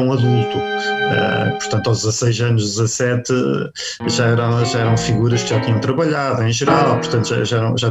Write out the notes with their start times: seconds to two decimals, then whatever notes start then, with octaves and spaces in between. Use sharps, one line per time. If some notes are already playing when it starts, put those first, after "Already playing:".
0.18 G#3 G5
4.00 A#2 E3
4.59 C3 F4 F#4
4.84 A1 D#3 F4 G5
5.31 F#3 G#4 F#5 G#5
5.50 C4 C#4 D#4 E4 A4 A#4
6.67 B2 D3 E3 E4 A#4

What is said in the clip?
um adulto, uh, portanto, aos 16 anos, 17, já eram, já eram figuras que já tinham trabalhado em geral, portanto, já, já, já